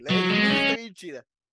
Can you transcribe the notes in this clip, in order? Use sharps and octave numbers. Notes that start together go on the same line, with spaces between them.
F#3
G#3
C#4